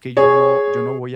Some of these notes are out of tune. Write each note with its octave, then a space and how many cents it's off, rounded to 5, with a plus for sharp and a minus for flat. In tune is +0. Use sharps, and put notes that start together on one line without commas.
G#4 +0 C#5 -5